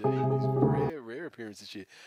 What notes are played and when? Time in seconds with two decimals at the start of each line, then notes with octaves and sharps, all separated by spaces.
0.04 C3 G#4
0.23 C3
0.30 G#4
0.43 C3
0.56 G4
0.62 D2